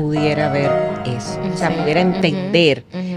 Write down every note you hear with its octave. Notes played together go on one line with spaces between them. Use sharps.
G#2 E5 F#5
E5 F#5
D#3 F#3
D#5 F5
G#2
D#3 F#3
D3 E5 F#5
F5 G5
F#3 A3 E5 F#5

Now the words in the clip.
pudiera ver eso, o sea, Sí. pudiera entender